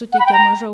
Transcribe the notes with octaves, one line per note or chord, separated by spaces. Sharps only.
F#5
B5
G5
A#5